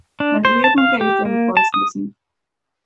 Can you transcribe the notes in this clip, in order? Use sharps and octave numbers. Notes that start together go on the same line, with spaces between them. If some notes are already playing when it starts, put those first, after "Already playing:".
D4
C5
A5
F5
G4
A#3
A5
D#6